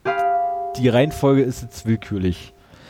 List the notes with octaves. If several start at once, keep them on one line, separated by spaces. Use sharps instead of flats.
G4 G#4 F5 B5 D#6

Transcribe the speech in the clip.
die Reihenfolge ist jetzt willkürlich.